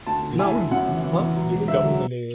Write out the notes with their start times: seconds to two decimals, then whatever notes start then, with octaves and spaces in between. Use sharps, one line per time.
0.07 D2 A5
0.23 D3
0.39 E4 G#5
0.55 D2
0.71 F#2 F#5
0.88 E3
1.04 E3
1.20 E3
1.36 F#3
1.52 E1
1.68 D3 E5
1.84 F#3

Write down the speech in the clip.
Les Non. Moon. Hein Les Upper Moon et les.